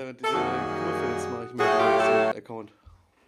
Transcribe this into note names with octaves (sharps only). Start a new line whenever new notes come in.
A4
F#2 D#3 G3 A#3 F#4 G#4
A2 F#3 A3 F#4 G#4
F4 G4
G4 A4